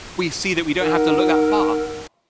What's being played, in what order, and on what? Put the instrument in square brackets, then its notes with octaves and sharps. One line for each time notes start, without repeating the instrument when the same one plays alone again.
[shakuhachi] D#4 [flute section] A#4 F#5 E6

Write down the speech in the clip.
we see that we don't have to look that far.